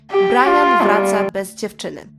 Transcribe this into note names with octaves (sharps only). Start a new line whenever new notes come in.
G4
F4
G3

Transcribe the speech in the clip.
Brian wraca bez dziewczyny.